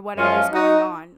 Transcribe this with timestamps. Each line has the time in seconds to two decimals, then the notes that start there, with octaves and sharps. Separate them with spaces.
0.18 F#2 F3 G#3 C#4 F4
0.52 D#4 F#4